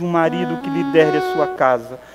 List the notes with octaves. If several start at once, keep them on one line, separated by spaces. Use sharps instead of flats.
B3
C#4
F#4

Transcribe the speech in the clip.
um marido que lidere a sua casa.